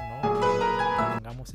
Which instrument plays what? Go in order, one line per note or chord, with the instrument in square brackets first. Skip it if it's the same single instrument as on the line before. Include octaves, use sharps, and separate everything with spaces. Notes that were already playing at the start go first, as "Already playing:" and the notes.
Already playing: [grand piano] E5 G#5
A#2 F#3 G#4 G#5
B4 B5
A#4 A#5
G#5 G#6
A#2 F#3 E5 E6